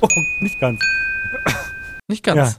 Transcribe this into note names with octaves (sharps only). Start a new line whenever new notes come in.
D#7
G6 D#7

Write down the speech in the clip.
Oh, nicht ganz. Nicht Ja, ganz.